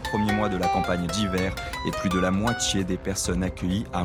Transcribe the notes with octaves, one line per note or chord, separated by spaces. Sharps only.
A5
F#4
G4
F5
E5
C#5
F5
B5
D#5
D6
F#5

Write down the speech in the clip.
premiers mois de la campagne d'hiver et plus de la moitié des personnes accueillies à